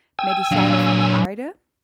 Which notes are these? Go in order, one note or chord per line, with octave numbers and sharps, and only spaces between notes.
G5 G#5 E6
A#2 F#3 D4 F5
C#5